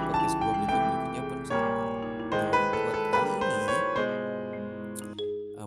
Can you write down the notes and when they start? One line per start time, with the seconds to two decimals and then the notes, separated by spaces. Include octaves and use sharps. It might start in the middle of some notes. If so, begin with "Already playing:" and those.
Already playing: C#3 E3 G3
0.14 A5
0.41 G5
0.68 C3 E3 A3 G5
1.50 A#2 G3 A#3 C#5
2.32 D#3 G#3 C5
2.53 B4
2.73 A4
2.94 A4
3.13 D3 G3 A#3 B4
3.41 C5
3.68 C#5
3.95 B2 G#3 C5